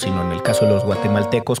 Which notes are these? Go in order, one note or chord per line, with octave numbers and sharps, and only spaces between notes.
C4 G4
A#4 D5 F#5
A#3 C#5 F#5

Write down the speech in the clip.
sino en el caso de los guatemaltecos,